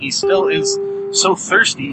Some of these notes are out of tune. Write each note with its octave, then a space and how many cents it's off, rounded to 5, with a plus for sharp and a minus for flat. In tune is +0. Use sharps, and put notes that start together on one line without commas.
G4 +20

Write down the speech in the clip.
He still is so thirsty.